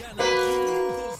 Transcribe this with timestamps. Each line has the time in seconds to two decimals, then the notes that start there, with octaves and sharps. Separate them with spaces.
0.19 A#3 F#4 B4